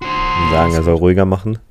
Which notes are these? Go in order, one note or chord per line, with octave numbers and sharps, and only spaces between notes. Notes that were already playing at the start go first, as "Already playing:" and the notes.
F#4 C5 C6